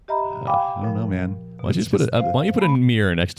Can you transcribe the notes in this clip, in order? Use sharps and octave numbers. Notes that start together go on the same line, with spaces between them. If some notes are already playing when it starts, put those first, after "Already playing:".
G4 D#5 E5 A#5 B5
F5 G5 G#5 B5 D6
A#2 F3
B2
C5 F5
A3 B5